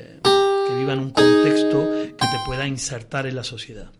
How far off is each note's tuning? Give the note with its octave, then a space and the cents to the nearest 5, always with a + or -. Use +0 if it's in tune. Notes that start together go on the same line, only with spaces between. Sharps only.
G4 +10 A#5 +0
D#4 +0 G#4 -5
G5 +0 C6 +0